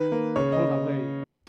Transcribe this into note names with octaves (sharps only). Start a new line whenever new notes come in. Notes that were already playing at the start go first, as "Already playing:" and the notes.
Already playing: D#3 B4
A#3
C#3 C#5
D#5